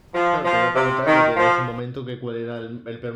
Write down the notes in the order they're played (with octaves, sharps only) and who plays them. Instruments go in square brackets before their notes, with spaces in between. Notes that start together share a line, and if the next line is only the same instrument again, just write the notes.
[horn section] F3
F3
C3
D#3
F3